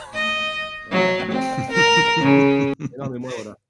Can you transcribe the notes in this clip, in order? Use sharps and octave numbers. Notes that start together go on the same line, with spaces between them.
D#5
F#3
C4
A#4
C#3